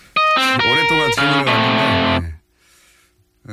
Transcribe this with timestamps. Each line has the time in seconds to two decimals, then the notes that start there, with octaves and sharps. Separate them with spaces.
0.17 D#5
0.36 C4
0.60 A#4
1.18 C#3 F5
1.47 C3 A3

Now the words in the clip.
오랫동안 질문해 왔는데, 예.